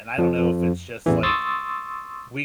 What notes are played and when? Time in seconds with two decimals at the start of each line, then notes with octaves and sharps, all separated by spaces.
0.18 F2 F3
1.06 A1 E2 E3
1.23 C6 C#6 D#6 E6 A6